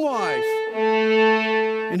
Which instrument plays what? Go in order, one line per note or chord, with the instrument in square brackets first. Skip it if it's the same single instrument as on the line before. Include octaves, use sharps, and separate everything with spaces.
[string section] A4
A3